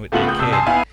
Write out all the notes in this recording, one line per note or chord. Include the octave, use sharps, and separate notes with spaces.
C#2 A3 B3 F4 F#4 F#7
G5 D#6 G6
C2 A5 E6
G#5 A5 C6 E6 C7
B3 E4 F5 G#5